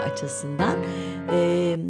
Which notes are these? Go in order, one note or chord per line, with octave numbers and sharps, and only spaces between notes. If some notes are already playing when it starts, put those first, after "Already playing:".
Already playing: G#2 B4 C#5
F#2 C#3 F3 A#4 C5
A4 B4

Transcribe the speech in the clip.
açısından e,